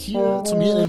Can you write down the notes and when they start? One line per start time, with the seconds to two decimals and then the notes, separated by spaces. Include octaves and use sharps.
0.14 G3
0.43 G#3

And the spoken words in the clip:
hier zu mir in den